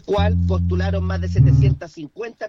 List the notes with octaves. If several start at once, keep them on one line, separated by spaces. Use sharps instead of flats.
F2
D#2 A#2 C#3 C4